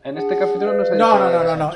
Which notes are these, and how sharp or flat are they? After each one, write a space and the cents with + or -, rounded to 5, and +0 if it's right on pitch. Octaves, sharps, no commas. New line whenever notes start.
D4 -25 G#4 -25 F#5 +5
B4 +40 D5 +45 F5 -25